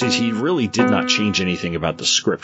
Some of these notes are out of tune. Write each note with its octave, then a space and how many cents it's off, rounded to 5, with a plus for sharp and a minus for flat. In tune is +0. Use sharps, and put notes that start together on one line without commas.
B3 +15
B3 +30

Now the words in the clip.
he really did not change anything about the script